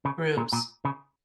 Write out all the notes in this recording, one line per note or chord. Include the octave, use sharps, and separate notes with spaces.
C#3
A#2
A#2
C#3